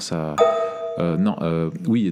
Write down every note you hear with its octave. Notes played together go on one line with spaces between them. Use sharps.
A#4 E5 G5 D#6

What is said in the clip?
sa, euh, non, euh, oui,